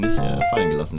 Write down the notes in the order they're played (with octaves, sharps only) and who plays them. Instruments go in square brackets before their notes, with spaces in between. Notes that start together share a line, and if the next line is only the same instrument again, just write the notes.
[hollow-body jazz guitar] E4
C#2
F5
A4